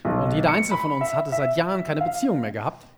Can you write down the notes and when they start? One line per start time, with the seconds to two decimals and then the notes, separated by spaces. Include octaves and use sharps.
0.05 B1
0.48 C#7
0.71 B5
1.01 E5
1.32 E5
2.01 F5